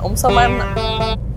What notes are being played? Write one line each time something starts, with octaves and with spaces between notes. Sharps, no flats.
G3
A3
A3